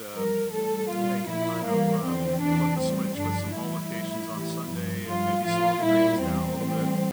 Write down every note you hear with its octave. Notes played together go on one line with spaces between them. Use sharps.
F2 E3 G3 A#4
A2 G3 A4
A#2 G3 F4
A#2 F3 E4
A2 E3 G3 A#3
E2 D3 F3 C4
E2 C3 E3 D4
A2 G3 C4
G2 D3 F3 D4
A2 E3 G3 E4
A2 F3
A2 E3 G3
G2 F3
G2 F3 F4
A2 F3 F4
A#2 G3 E4
E2 E3 G3 C4
A2 E3 G3